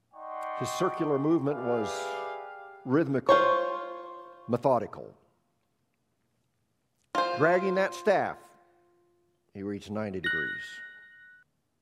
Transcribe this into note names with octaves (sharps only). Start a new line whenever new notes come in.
D#4 D5 F#5 G5 C6 C#6
G4 G#4 B4 D5 E5 F5
F4 C5 C#5
F4 C5
F#6 A#6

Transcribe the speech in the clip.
his circular movement was rhythmical methodical. Dragging that staff, he reached 90 degrees.